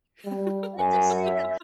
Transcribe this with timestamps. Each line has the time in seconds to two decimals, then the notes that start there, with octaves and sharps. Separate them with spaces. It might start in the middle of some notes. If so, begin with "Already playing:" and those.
0.25 G3
0.78 F#2 G#5
1.22 E5